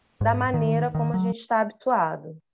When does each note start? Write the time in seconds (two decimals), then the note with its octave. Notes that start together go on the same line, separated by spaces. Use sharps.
0.21 G#2
0.54 D#3
0.95 D#3
1.14 F#3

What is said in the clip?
da maneira como a gente está habituado,